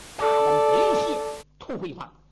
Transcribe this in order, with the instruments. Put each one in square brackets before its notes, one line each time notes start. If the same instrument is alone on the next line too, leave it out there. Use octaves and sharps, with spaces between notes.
[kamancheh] A4 D5